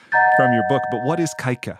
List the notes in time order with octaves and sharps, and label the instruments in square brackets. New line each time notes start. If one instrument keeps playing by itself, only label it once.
[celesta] D#5 F#5 A#5 G6 A6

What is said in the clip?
from your book. But what is kaika?